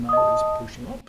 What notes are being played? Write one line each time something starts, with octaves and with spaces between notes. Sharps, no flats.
D#5 A5 D#6